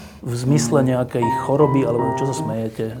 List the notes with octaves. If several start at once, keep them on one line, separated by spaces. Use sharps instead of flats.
A#2
C3 A#5
D#3 B5
C3 A#5
D#3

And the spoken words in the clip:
v zmysle nejakej choroby, alebo čo sa smejete?